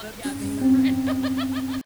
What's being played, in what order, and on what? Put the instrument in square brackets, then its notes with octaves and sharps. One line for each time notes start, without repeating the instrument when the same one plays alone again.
[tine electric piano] C#4
C4